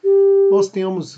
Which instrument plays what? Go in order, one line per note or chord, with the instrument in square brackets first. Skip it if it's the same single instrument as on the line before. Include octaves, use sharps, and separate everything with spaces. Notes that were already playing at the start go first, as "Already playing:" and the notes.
[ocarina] G4